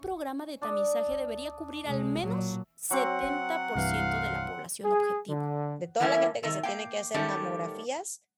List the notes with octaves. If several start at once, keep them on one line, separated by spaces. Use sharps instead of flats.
D4 D5 D#6
C3 G#3
A#2 F#3
F#3 C4 F#5
C2 G2 E3 F5
G#4
D3
E3 G3 A3 A#3 C#4 E4
C3 D#3 D#4
A#3 F5 G5
G#2 D#3 G3 A3 C#4 G4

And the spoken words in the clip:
programa de tamizaje debería cubrir al menos 70% de la población objetivo. De toda la gente que se tiene que hacer mamografías,